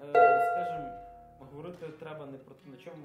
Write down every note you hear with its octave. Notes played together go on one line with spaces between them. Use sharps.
B4 F5